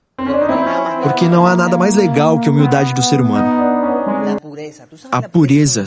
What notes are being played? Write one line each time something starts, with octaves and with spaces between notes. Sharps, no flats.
C4
C#4
D4
D#4
C4 E4
C4
C#4
C4
B3
A#3
C4
B3
D#4
D4
C#4
G#3 C4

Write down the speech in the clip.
Porque não há nada mais legal que a humildade do ser humano. A pureza.